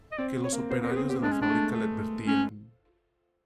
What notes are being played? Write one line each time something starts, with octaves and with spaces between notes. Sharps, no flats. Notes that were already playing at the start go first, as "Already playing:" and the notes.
D#5
C4 D5
C#5
A#3
B3 C5
C4 A#4
G4
C4 G#4
B3 G4
G#3 D4
C#4
D4
A3
A3
C#4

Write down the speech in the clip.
que los operarios de la fábrica le advertían.